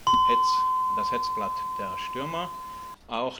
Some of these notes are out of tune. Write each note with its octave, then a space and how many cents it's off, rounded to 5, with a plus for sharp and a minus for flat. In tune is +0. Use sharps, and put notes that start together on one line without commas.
C6 -35